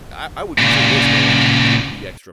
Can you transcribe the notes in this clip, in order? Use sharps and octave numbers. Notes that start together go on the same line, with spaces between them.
A#2 C#3